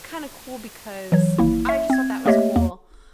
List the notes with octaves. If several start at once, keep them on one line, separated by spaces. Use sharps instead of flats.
E3 F#3 C#5
G#1 A#3 E4
E5
C4 G#6
A3 A#3 G4 C#5 D#5 E5
E2 A#3